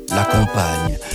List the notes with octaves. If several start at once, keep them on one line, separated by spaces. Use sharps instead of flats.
E4 G5
B3 G5
B3 G#5
B3 G5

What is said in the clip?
l'accompagnent.